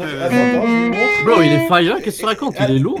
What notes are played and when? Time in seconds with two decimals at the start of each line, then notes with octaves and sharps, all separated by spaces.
0.31 B3
0.63 A#3
0.96 G#4
1.30 E4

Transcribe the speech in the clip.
Attends, je vous le montre. Bro, il est fire, qu'est-ce que tu racontes Il est lourd.